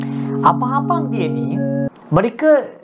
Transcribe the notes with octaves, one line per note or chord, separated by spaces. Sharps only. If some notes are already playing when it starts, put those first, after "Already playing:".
Already playing: C#3 A#3 C#4
G#4
G#4
A#4
C#5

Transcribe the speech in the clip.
Abang-abang dia ni mereka